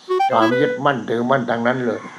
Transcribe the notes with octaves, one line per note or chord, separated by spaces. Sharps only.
F#4
G5
C5
E4
B4